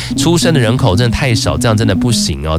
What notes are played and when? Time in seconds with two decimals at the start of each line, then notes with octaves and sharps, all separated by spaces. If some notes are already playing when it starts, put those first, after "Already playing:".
Already playing: B1
0.10 B3
0.16 B2 C#4
0.41 B2 B3
0.54 B3
0.67 B2 B3
0.80 C#4
0.93 B2 B3
1.00 F#3
1.06 G#3
1.19 B2
1.31 C#4
1.44 B1 C#4
1.57 B3
1.69 B1 B3
1.83 C#4
1.95 G#1 B3
2.10 G#3